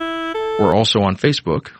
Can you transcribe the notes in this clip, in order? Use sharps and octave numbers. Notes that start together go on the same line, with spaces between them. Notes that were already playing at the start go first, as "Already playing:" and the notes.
Already playing: E4
A4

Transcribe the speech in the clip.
We're also on Facebook.